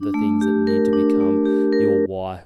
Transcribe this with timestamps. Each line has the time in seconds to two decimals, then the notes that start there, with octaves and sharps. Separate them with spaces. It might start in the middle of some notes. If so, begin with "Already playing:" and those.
Already playing: D4
0.14 A3
0.41 G4
0.67 A#4
0.93 D4
1.20 A3
1.46 G4
1.72 A#4